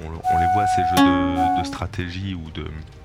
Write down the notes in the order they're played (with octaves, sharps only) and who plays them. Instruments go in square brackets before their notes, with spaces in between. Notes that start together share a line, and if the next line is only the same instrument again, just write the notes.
[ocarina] F#5
[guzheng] C#4
[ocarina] F#5